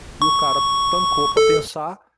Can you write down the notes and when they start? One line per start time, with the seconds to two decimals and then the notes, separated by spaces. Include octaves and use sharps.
0.22 C#6
1.37 A4